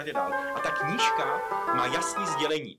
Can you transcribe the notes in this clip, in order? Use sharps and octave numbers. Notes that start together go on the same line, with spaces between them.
C#4
C5
D5
G4
A4
B4
G3
E4
B5
D#6
A#5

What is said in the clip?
a tak dále. A ta knížka má jasný sdělení.